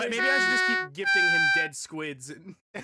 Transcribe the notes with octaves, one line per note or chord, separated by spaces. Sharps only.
F#4
G5